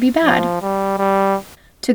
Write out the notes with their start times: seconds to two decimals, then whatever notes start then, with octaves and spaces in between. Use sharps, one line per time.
0.24 F3
0.61 G3
0.98 G3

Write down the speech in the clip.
be bad. To